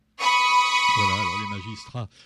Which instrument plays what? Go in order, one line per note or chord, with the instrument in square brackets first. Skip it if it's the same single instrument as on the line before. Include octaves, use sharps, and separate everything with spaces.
[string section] B5 C#6 D#6